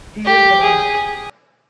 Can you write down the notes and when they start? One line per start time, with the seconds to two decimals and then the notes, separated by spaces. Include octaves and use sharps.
0.25 G4
0.62 G#4